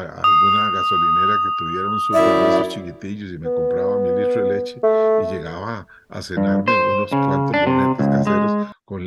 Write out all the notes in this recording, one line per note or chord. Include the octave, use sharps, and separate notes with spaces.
D#6
F#2 E4 D5 E5
B3
A3
G2
C5
C#3
D4
C3
C#2
G#3